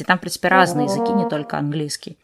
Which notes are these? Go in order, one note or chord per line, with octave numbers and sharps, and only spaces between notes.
C4
F3
B3
G3
A#3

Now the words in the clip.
И там, в принципе, разные языки, не только английский.